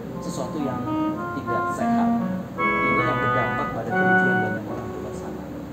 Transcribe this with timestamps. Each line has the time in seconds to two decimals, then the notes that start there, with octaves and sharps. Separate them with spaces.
0.13 F3
0.59 B3
0.85 D#4
1.15 F4
1.47 F4
1.80 A#3
2.19 F#3
2.57 E2 G#3 E4 C#6
2.97 B2 B3
3.90 F#3 F#5